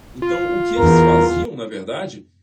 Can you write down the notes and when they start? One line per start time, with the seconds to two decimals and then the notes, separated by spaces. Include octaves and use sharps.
0.22 F4
0.79 E2 A#4